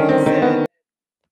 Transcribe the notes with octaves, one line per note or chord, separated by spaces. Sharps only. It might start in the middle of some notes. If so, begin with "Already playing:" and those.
Already playing: D3 D#3 G3 C#4
C4
D#3 C4
B3